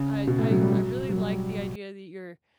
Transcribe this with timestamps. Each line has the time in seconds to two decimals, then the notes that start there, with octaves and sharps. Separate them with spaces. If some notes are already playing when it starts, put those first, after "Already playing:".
Already playing: C#3
0.27 B2
0.39 A2
0.51 F#3
0.62 G3
0.72 F#3
1.09 F#3
1.17 G3